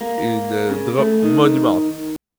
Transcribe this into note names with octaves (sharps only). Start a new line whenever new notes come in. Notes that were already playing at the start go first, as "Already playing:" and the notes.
A#3
C#3
A3
D#3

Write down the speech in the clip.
une drop monumentale.